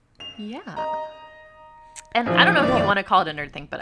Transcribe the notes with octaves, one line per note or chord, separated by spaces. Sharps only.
F7
D#5 A#5
A#1 E3 F3
F#1 A#2 D#3 D5